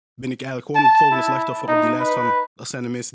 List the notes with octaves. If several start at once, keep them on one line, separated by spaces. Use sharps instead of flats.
A5
E4
D#4
B4